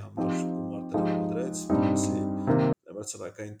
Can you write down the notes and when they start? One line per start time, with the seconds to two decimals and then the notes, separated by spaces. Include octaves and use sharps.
0.17 F3 C4 D#4 G4
0.94 F3 G#3 D#4 G4
1.70 G2 G3 C4 D#4
2.47 C3 D#3 A#3